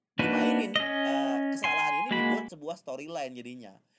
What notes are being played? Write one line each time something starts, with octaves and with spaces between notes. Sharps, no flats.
A#3 D4 D#4 F#4 B4
C#4 D#5
G#5 C6
G#3 A#3 F#4 B5